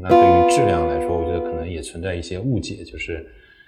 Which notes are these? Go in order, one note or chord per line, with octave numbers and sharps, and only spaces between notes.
B3 F4